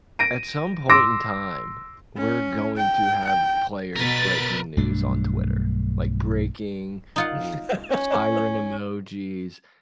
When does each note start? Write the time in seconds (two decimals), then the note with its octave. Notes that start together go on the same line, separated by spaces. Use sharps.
0.19 A#6 D7 D#7
0.89 C6 D6 E6 A#6 D7
2.17 C#4
2.77 G5
3.26 G5
3.96 B2 A#4 B4 A6 B6
4.77 B1 G2 A3 D4
7.16 D#4 F4 F#5
7.90 C#4